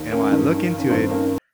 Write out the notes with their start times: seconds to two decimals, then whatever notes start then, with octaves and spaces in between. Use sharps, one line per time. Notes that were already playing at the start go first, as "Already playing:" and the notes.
Already playing: D#2 D#3
0.11 A#3 C#4
0.32 G2 D#3
0.79 C#4
0.90 G2 D#3 C4
1.10 A#3 C#4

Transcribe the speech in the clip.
And when I look into it,